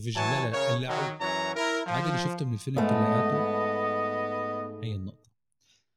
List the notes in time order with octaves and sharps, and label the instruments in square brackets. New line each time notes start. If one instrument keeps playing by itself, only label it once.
[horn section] E3 F#3 C#5 G#5 A5
C#3 A#4 C#5
D#3 F#3
F#2 E3 F#3 C#5 A#5
E4 A#4
F3
[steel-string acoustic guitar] G#2 A3 [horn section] B3 D#5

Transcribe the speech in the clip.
vision لا لا لا قلعوه. هذا اللي شفته من الفيلم كلياته. هي النقطة.